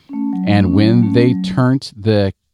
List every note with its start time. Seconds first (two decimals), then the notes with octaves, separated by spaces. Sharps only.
0.09 A3 C#4
0.33 F#3
0.56 A3 C#4
0.79 F#3
1.03 A3 C#4
1.26 F#3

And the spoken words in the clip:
And when they turned the